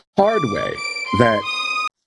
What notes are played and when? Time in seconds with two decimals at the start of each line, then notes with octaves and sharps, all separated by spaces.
0.23 D6
0.74 D7
1.07 C6
1.45 D#6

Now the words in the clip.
hard way that